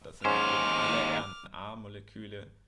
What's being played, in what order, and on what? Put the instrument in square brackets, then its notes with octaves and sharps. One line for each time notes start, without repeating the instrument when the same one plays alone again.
[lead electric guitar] D#2 C5 [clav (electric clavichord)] G#2 C#4 [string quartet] D6 F6